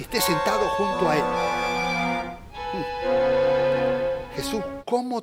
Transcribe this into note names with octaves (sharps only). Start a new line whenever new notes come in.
A#4 C5 C#5 F#5 A5
F3 B3 A4 B4 D5
G#5 D6
A#4 F5 A#5
A4 B4 G#5
C#3 B3 F4 C5
C#4